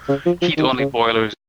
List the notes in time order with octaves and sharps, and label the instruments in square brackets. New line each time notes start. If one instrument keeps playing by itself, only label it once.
[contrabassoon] C#3
F3
F3
D#3
C#3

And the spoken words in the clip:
heat-only boilers